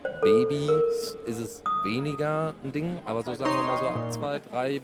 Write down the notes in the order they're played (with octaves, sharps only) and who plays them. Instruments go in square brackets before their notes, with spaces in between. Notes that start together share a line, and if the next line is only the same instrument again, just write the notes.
[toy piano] C5
A4
A#4
D#6
[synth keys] D#4 C#5 C6
A#2